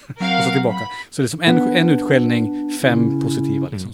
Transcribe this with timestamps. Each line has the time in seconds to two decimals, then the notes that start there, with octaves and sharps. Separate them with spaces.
0.20 F#3 C4 A#4 F5 F#5
0.71 B5
1.47 B3 D4
2.82 C#3 C#4 E4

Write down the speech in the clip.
och så tillbaka. Så det är som en, en utskällning, fem positiva. Liksom Mm.